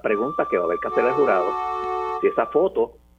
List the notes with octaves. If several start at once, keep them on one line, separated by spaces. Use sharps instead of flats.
D6
F#4 A4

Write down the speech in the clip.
preguntas que va a haber que hacer el jurado, si esa foto